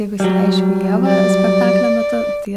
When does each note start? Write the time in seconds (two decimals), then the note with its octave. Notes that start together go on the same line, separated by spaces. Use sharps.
0.20 F#3 G3
1.07 D5